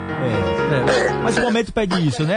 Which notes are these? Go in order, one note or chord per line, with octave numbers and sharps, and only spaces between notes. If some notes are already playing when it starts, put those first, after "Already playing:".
Already playing: F#1
F#2 D#3
C#2 A#4
C#5
A#4
C#3 A#4
A#4
C#2 G#4
F#4
C#3 G#4
A#4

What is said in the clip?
É, é, mas o momento pede isso, né?